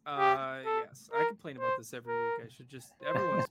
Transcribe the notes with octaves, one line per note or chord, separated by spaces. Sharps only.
G4
A4
A#4
C5
A#4
C5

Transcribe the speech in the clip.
uh, yes. I complain about this every week. I should just everyone's